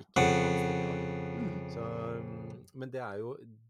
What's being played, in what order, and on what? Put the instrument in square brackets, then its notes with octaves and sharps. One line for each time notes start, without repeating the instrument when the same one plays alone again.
[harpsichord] F2 C#3 F#5